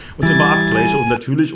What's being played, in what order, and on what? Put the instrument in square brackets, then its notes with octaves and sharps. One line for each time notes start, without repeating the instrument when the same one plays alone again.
[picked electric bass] E3 G3 [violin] G#6 A6
[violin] G#5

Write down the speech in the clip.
und immer abgleiche. Und natürlich